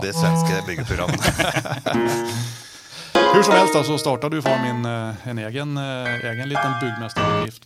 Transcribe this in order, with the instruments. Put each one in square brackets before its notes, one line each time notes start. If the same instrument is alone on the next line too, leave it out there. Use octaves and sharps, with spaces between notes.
[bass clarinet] E3
[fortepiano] A#2
[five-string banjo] C#4 F4 G#4 B4 C5
D#4 A#4
A3
[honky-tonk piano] G6 B6 C#7
F5 G#5 D6 G6
A1 G#2 D6 E7 F#7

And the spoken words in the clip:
det svenska byggeprogrammet. Hur som helst så startade ju far min eh, en egen, eh, egen liten byggmästarbedrift